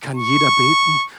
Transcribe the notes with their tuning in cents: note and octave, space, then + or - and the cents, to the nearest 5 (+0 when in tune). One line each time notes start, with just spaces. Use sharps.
C#6 -10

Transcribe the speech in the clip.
kann jeder beten